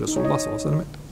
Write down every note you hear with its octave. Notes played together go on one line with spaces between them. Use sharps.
D#4
C#5
D#5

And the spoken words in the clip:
Rasulullah salasaname